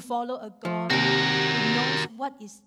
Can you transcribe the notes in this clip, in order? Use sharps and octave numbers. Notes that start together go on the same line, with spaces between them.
F3
D#2 C3 F#4 A#4